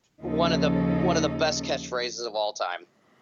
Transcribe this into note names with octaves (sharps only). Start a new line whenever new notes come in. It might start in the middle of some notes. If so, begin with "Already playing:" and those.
D#2 C#3 F3 C#4 D#4 A4